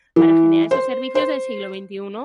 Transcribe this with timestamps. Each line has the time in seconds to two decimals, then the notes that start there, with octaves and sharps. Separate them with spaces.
0.16 E3
0.71 C5
1.15 C5